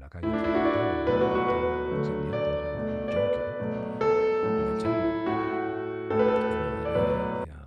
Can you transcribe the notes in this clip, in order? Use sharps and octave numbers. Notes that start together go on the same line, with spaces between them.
A2 A3 E4
D4
E4
F#4
D5
B2 F#3 A3 B4
F#4
F#4
B4
D3 F#3 A3
D5
B2 A3
D5
B4
B2 F#3 A3
A4
A2 F#3 A3
E4
A2 A3 F#4
A2 A3 A4
B4
A4
D5
B2 F#3 A3 B4